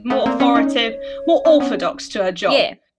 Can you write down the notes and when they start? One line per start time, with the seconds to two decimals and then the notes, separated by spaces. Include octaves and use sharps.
0.10 A3 B3 E5
0.26 A#3 C4 D5
0.40 B3 C#4 D5
0.55 C#4 D#4 D#5
0.67 C#5
0.78 C5
0.89 C#5
1.45 C4 D4
1.60 B3 C#4